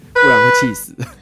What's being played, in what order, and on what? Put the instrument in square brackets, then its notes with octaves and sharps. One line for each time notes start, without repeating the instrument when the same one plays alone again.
[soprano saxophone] B4